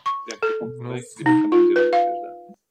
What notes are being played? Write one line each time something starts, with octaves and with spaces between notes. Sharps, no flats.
C#6
A4
D#4
F4
B4
F5